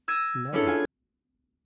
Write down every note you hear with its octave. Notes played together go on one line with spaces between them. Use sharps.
E6 G#6 A#6 D#7 E7
B3 C#4 D4 E4 G#4 A4
F4 G#5